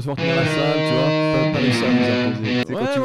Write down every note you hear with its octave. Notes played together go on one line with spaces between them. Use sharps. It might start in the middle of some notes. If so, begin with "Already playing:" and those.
E3
D#3
B2
A#2
B2
B2
B2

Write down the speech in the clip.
savoir tenir la salle, tu vois. pas, pas réussir à vous imposer. Ouais, quand